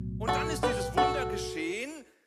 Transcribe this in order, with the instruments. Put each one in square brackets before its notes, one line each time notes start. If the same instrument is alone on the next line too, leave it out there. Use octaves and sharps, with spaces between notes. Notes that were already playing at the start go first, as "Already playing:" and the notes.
Already playing: [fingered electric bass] B1 A2 F#3 B3
[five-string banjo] F#4 A4
G4 B4
F#4 A4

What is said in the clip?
Und dann ist dieses Wunder geschehen